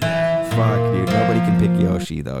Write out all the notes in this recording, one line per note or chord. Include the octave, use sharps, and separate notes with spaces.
E3
A#2
F3 A#3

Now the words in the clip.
Yeah. Fuck, dude. Nobody can pick Yoshi though.